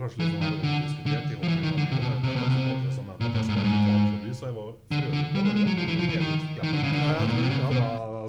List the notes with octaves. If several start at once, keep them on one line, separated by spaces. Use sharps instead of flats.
E3
D#3
D3
D3
F3
E3
D#3
D3
C3
B2
C3
B2
C3
A#2
A2
G#2
G2
G#2
D3
D3
G3
G#3
G#3
F#3
F3
E3
F3
E3
D#3
D#3
D3
C#3
D3
A2
A#2
B2
C3
C#3
B2